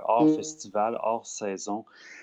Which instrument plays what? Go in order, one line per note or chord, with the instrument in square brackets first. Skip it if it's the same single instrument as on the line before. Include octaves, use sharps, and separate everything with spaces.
[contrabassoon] D#3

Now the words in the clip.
hors festival, hors saison,